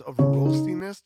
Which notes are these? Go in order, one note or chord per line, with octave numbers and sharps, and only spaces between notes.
C#3 C#5
D#4